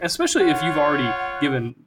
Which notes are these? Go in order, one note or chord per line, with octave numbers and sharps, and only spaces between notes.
F4 C#5 F#5